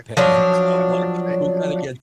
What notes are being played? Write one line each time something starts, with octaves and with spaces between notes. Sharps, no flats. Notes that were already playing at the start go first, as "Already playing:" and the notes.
F3 F#3 D4 C#5